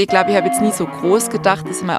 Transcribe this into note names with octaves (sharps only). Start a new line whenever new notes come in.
A#2 F5
D#4
C4 F5
F#3
D#3 C#5
C#4
A#3 A#4
F#3
D#3
D#3
D#4 F#4